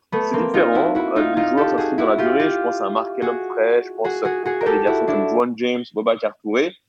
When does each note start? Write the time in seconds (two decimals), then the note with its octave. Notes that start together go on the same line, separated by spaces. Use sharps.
0.12 A3 B3
0.33 A#3 C4
0.54 D#4 F4
0.75 E4 F#4
0.95 E4 F#4
1.16 D#4 F4
1.37 D#4 F4
1.57 G4 A4
1.78 F#4 G#4
1.98 E4 F#4
2.18 F4 G4
2.39 F4 G4
3.22 F#4 G#4
4.04 F#4 G#4
4.25 F#4 G#4
4.46 F#4 G#4
4.61 A#4
4.66 G4 A4
4.87 E4 F#4
5.08 D4 E4